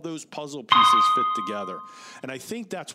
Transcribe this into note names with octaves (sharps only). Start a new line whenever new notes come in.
C6 D#6